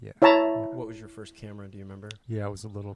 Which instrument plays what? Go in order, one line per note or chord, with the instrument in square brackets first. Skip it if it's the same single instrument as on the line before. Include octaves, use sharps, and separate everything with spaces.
[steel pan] E4 C#5 E5 A5 A#5